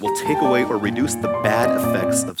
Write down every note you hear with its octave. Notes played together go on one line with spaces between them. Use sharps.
G4 A#5
A3 A5
G5
A3 D5
D#4
A#2
A#2
A#2 D5
C6
A#2 D#5
D5
C4 D#5
A#2 D5
C4 D5